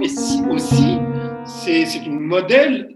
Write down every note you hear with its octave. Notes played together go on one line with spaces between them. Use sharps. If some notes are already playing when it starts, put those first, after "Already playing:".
Already playing: C#4
A#3
C#4
B3
C#3 A#3